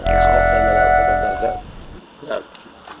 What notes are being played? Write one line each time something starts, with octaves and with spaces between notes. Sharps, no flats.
F1 D5 E5 F#5